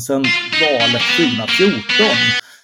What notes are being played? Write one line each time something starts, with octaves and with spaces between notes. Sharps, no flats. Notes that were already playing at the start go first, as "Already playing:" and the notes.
F4
D#4
C#4
A#3
B3
A#3
B3
C#4
B3